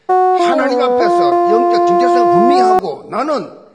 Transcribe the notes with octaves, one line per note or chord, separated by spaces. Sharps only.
F#4
F4
D#4
C#4
B3
F4
F4
F#4